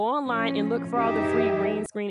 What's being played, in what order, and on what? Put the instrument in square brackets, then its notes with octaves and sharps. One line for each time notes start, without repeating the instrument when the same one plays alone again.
[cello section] A2 F3 C#4
F#2 E3 D#4 G4 G#4 E5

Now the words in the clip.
online and look for all the free green screen